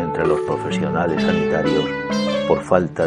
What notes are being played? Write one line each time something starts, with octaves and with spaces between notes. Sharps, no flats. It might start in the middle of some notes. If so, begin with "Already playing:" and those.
Already playing: A4
F#4
F#3
G#3 A4
C#4 B4
G#3 C5
D5
C#5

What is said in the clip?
entre los profesionales sanitarios por falta